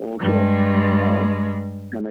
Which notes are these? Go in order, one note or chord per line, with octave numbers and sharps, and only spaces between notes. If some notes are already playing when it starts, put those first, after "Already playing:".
G2 G#3